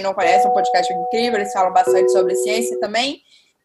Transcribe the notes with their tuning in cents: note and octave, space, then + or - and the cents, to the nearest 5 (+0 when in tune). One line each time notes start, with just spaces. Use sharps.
B4 +0 F#5 +0
F#4 +0 B4 +0